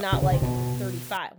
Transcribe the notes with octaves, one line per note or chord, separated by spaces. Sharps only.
B2
C#3
C3
B2